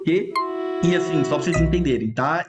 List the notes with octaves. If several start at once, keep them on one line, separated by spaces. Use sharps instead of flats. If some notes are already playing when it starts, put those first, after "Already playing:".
E4 F#4 C6
B1 D#5 B6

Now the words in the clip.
quê. E assim, só pra vocês entenderem, tá?